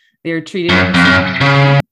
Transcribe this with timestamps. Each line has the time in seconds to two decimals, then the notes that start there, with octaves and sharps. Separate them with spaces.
0.69 F#2
0.94 F2
1.05 F#2
1.41 C#3